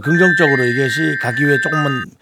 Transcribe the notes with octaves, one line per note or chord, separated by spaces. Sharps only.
G6
A6
G6
A#6
C7
A#6
A6
G6
D#6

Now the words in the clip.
긍정적으로 이것이 가기 위해 조금은